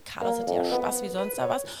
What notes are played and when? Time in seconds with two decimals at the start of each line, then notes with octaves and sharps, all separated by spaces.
0.22 A#3
0.47 F2
0.72 B3
1.18 B4
1.41 C#5